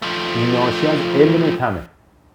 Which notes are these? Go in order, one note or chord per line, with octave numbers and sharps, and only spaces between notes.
F3 A3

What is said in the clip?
ناشی از علم کمه.